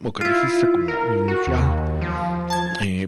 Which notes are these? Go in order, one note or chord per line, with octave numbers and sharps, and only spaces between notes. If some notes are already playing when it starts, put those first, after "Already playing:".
E4 F4
A#4
F#4
D#2
F3
A5 G#6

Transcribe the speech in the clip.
o que registra como inusual. Eh,